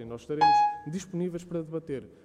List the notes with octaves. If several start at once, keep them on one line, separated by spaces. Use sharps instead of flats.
G#5